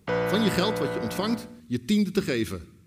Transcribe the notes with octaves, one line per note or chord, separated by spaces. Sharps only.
A#1 B4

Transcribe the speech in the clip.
van je geld wat je ontvangt, je tiende te geven.